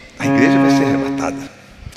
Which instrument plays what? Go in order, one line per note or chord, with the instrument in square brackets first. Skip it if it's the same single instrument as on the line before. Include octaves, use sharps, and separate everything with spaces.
[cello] C#3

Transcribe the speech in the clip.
a igreja vai ser arrebatada.